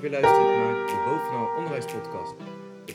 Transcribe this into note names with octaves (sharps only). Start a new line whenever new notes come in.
G4 A#4